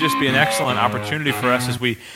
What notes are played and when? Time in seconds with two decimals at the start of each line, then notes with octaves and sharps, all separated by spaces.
0.02 C#4 C6
0.28 A#2 D3
0.41 C#5 G5
0.69 G#2
1.28 G#2
1.43 B2